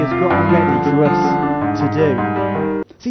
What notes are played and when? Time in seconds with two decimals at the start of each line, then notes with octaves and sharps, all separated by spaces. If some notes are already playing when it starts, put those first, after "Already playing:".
Already playing: C3
0.11 F4
0.30 G2
0.49 F3
0.67 D3
0.86 D3
1.05 F3
1.24 D3
1.42 D4
1.61 G#2
1.81 G#2
1.98 G3
2.18 G#2
2.36 G3
2.55 D#3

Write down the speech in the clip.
has gotten ready for us to do. See,